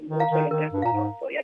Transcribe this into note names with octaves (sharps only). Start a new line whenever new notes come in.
D#3
F5 A#5
D#3
D#3 A#4
G2
A#2 F5 A#5
G#2